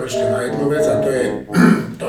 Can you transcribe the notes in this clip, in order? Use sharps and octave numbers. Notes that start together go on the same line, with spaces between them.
A#3 G4 D#5 E5
G#1 A2
G#1 D2 C#3 D#5
C2 G#2
G#1 G#2